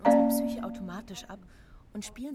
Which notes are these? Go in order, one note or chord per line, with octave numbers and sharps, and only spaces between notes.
A#3 C#4 D5 F5 A#5